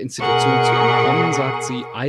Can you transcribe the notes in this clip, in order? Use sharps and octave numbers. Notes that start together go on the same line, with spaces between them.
B2 G#4 A#4 F#5 C#6